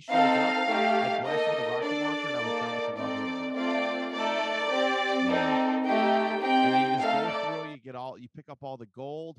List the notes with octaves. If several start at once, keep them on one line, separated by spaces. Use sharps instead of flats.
C4 D#4 A4 F5
A3 D#4 G4
A#3 D#4 A4 D#5
D4 A4 D5
A#3 D#4 A4
C4 D#4 A4 D5
A3 C4 F4 A4 D5
A3 D#4 A4 D5
C4 G4
C4 D#4 A4
A3 D#4 G4 G5
C4 D#4 G4 G5
A3 D#4 A4 F5
D5